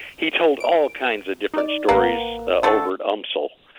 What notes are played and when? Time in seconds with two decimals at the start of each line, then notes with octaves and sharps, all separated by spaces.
0.60 D7
1.54 D#4 D5
1.89 A1 A#3 B4 F#5
2.63 D3 A3 A4